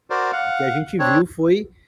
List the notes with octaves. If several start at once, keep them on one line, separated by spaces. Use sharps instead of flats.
F#4 A#4 C5 D5
F5 F#5
C4 D4 C#5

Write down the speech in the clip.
O que a gente viu foi